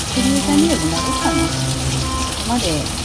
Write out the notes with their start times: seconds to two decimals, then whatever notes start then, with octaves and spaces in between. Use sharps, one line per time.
0.15 G3
0.41 G3
0.68 E4
0.96 C4
1.22 E4
1.48 C3
1.76 C3
2.02 C4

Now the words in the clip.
クリエイターにでもなろうかなそこまでいい